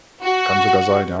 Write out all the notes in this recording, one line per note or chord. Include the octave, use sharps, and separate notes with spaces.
F#4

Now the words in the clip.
Kann sogar sein, ja.